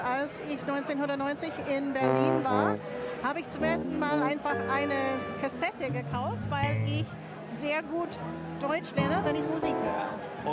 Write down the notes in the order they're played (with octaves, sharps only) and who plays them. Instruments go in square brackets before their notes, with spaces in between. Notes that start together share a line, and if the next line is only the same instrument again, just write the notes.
[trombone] C3
G#2
[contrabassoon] D#2
F2
D3
[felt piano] G2 F5 G#6 [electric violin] D4 G4 [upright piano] A#4 [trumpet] D5
[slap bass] A2
[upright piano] E3
F2 G#2 G#4 C6 G7
D3 F4 A4
C4 D#4 E4 F#4 A4 F#5
D#4 C5 A5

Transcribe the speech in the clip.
als ich 1990 in Berlin war, habe ich zum ersten Mal einfach eine Kassette gekauft, weil ich sehr gut Deutsch lerne, wenn ich Musik höre.